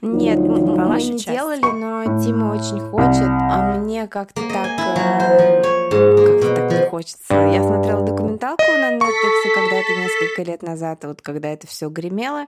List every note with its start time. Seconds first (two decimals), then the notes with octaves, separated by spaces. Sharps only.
0.11 D2 F3 F#3 D#4 F4
1.63 C#6
2.06 A2
2.98 C2
4.36 A#3
4.49 D#5
4.64 G#5
4.78 E4
4.96 F#3
5.20 C5
5.38 F3
5.63 C#5
5.91 G#2
6.17 A#3
6.41 B2
6.70 F3
7.30 G2
8.59 D#5
9.01 A4 C#6 B6